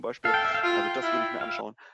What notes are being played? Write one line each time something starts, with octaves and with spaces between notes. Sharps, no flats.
A4 F5
G5
E5
F5
F4 G5
E4
F5